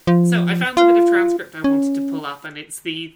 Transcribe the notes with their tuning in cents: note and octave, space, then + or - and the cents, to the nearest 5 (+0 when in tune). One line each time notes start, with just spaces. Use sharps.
F3 -10
F4 -20
C#4 +0